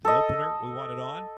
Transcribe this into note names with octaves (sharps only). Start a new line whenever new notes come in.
A4 D#5